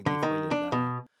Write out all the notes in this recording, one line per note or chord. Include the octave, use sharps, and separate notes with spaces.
D3
D#3
D4
B2